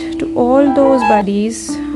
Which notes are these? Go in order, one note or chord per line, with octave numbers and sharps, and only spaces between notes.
E4
G5
A#4 B5
G#5 A5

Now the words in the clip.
to all those buddies